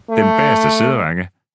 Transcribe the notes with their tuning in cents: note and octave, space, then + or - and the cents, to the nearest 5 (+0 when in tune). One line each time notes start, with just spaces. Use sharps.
A3 +10